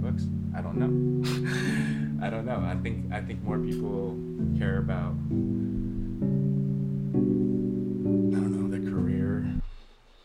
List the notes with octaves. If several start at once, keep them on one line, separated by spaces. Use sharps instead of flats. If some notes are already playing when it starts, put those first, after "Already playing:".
Already playing: F#2 D3 F#3 A3
C#3 E3 B3 F#4
D3 A3 C#4
E2 B2 F#3 C#4
E3 B3 F#4
E2 C#3 E3 A3
A2 G3 B3 E4
C#3 G3 C#4
B2 G3 B3 D4 F#4
A2 G3 D4 F#4
F#2 D3 F#3 B3